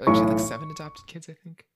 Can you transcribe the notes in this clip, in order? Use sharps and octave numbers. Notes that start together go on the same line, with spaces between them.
B1 A2 E3 C#6